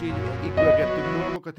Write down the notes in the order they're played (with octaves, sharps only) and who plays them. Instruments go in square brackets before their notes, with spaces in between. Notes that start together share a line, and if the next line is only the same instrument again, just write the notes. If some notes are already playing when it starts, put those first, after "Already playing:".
Already playing: [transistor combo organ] A#2
F#2
F#2
[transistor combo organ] B3 [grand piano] D#5
[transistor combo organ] F#3
E3